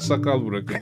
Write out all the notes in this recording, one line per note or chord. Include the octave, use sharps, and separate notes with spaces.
A2 C3 E3 D4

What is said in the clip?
sakal bırakır